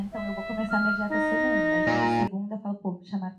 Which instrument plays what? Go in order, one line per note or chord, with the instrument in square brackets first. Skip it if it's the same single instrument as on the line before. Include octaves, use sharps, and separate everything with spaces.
[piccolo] E5
F6
[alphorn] D#4 [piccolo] A#6
[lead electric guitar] A#2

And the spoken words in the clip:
Então eu vou começar minha dieta segunda, aí chega segunda, eu falo, pô, vou chamar